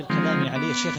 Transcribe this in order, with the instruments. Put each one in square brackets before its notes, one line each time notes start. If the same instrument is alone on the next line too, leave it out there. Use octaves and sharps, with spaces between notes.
[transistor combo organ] D#3 F3 G#3 C4
B3 D6